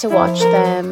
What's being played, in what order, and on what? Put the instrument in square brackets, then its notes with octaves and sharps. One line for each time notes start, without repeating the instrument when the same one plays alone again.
[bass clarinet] F3 [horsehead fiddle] E4
[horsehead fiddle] A#4